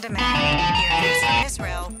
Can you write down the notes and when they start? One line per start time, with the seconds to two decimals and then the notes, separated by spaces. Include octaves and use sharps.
0.18 B3
0.35 D3
0.58 F3
0.75 A#5
0.90 E3
1.03 B4
1.23 A#2